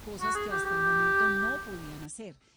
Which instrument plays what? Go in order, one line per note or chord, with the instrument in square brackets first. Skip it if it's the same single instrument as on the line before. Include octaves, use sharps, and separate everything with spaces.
[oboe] F#4
G#4
G4
G4